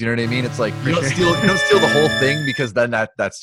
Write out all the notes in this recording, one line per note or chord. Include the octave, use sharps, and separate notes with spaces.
A2 D3
B1 G#4 C#5 D5 A6
A2 C3 E5 G#6